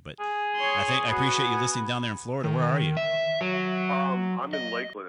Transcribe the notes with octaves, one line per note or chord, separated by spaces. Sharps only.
G#4
C#5 C6
B3 F#4 G#5
D#3
E5
F#3
D#5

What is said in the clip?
But I think I appreciate you listening down there in Florida. Where are you? Um, I'm in Lakeland.